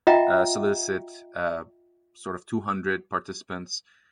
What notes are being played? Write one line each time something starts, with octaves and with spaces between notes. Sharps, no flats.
F4 D#5 E5 F#5 G5 A#5